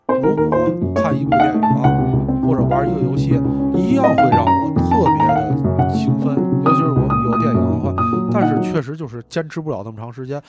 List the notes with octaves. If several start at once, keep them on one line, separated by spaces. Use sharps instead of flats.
C4 C5
D#3 A#4
D#2 A#4
F4 C5
F3
F#2
A3 C#5
C#3
D#2
F5
D#4 F#5
A3
A5
C#3
C#2 F#5
C3
C#2
C4
C3
C2
F4 F5
F#3
C#3
C#2
C#3
C#2
C#4
F#3
A2
C4 D#5
D#3 F5
F#2 A5
C#4 A#5
D#3
F2
C#4 A5
D#3 A#5
D#2 A#5
F5
A#3 F#5
C#3
F#2
C#3 F#5
A3
C#3
C4
F#3
C#3
C4 D#6
C3
C#2
A#2 D#6
A3
D#6
A#2
F#2
D#3
F#2
A#2 D#6
F#3
A#2
D#4 F#5
F#3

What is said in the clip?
如果看一部电影或者玩一个游戏，一样会让我特别的兴奋，尤其是我有电影的话，但是确实就是坚持不了那么长时间。